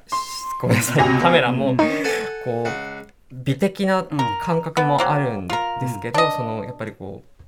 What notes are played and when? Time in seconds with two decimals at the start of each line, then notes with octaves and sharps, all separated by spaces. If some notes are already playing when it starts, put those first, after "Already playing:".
0.12 C6
0.98 C#2 B2 G4 G#5 A#6 F7
1.79 D#3 C#4 D#4
2.04 A4 F#5 G#5
2.65 C#2 F#5
4.19 A#4
4.77 B3
4.98 F#3 A#3 C4
5.50 F4 A#4
6.14 D4 D#5